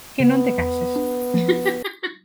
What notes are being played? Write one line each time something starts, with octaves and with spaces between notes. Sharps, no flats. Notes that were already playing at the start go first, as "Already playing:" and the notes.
C#3 B3
E2
D4
F3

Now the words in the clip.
que non te cases.